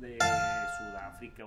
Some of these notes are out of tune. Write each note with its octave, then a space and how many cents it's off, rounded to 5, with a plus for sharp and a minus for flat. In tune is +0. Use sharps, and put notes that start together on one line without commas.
F5 +0 A5 +0